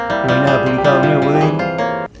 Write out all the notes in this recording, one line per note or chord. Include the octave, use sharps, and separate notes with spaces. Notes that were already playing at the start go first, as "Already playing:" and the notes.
Already playing: A#3 C4
G3 E4
G4
G3 F4
G3 G#4
C3
G4
G3 E4
F4
C3 F4
C3 G4
G4
E3 G#4
F4 C5
A#3 C#5